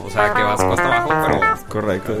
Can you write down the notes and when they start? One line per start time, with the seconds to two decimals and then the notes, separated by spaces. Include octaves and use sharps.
0.18 G#3
0.35 B3
0.59 F#2
0.78 F3
0.92 F4
1.10 D#3
1.29 D2
1.42 A4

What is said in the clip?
O sea, que vas cuesta abajo, pero correcto.